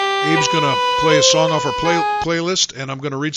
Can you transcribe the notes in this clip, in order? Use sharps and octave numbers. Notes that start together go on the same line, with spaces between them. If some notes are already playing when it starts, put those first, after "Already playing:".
Already playing: G4
B4
C5
B4
G#4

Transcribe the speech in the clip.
Abe's going to play a song off our play, playlist, and I'm going to read